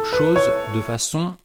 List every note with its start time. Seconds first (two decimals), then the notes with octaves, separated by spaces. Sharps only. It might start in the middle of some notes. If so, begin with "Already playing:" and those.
Already playing: A4
0.13 B4
0.36 C#5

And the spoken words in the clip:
de choses de façon